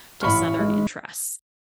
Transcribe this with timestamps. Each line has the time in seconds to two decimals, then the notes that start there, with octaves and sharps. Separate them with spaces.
0.21 A1 B5 C#6 F6
0.59 G#3